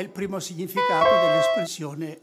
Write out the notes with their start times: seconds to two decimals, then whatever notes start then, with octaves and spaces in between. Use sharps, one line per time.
0.77 B4
1.01 C5 E5 C#6